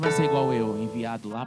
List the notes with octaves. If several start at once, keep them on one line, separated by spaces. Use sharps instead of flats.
E2 A4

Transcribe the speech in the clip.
vai ser igual eu, enviado lá